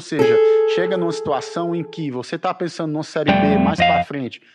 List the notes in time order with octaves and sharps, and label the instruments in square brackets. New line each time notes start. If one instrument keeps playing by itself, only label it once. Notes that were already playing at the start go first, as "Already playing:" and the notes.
[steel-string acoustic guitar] G#4 A4
[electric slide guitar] F2 G3 A3 D5 G5
F2 D#5 F5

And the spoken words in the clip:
seja, chega numa situação em que você está pensando numa Série B mais para frente,